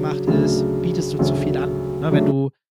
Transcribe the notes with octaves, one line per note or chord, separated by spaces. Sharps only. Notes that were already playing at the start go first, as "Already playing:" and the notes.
Already playing: C#3 F#3 D4
D2 C#3 F#3 A3 D4
D2 C#3 F#3 A3 D4
C#3 F#3 A3 D4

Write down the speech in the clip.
macht, ist, bietest du zu viel an. Ne, wenn du